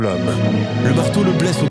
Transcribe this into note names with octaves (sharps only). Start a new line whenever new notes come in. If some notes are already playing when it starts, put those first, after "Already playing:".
Already playing: D#5
A2 F#3 B3
G#2 D#3 A3 D#5
A2 F#3 B3
E2 C#3 E3 G#3 B3 C#5
B2 G#3 B3